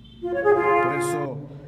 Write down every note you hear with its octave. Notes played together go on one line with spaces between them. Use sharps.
F4
C#5
G#4
F4